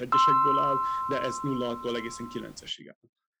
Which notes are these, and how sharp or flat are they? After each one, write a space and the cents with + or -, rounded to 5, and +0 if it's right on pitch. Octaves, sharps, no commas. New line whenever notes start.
C6 +0 E6 +15